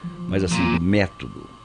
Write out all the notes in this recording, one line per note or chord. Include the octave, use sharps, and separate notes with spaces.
F3
A#2 F3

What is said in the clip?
mas assim do método,